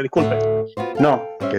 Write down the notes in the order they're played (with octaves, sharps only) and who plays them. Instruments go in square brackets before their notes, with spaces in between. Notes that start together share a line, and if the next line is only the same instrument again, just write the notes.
[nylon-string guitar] D2 A2 A3 A4 E5 F#5
B3 F4 F#4 C5
A4 F5 G5
G3 C#4 C5 E5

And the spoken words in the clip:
disculpe. No, que